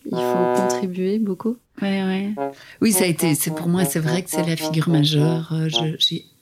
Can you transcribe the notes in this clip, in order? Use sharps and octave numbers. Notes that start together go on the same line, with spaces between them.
B2
C#3
F#3
E3
D#3
C#3
B2
D#3
D#3
C#3
B2
A#2